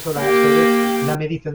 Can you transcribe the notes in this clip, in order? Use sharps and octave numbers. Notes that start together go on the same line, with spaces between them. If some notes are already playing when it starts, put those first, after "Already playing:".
A#3 G4